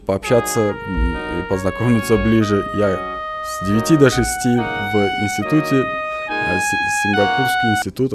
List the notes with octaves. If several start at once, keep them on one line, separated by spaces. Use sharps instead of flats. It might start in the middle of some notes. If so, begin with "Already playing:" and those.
F#3 D#4 G#4
A#4
F#3 D#4
C#5
F#3 C#4
D#5
F#3 C#4
D#3 F#3 A#3 D#4
F#5
C#3 A#3 D#4 F#5
D#3 F#3 A#3 D#5
A#2 G#3 D#4 G#5
A#2 A#3 C#4 F#5